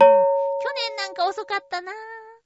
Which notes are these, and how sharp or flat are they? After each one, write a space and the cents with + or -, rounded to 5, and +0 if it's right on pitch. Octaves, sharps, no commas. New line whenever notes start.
C#5 +0 A#5 -30